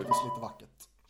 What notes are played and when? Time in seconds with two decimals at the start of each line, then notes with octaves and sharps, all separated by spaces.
0.04 D5
0.08 D#5
0.11 B5